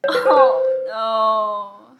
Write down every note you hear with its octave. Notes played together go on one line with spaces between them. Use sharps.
C#5
B4
C5
C5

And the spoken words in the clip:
Oh no.